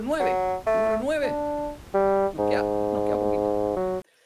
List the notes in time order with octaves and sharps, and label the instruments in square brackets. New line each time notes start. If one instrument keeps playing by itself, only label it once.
[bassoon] F#3
A3
D4
G3
G#2
F#3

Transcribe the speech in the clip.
nueve. Número nueve. Nos queda, nos queda poquito.